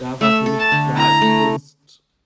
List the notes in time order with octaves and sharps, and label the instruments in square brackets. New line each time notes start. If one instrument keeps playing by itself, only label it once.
[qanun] A3 [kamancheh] E5
[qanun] A4
[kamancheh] A5
[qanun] D3
[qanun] E4 [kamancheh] A#5
[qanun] A3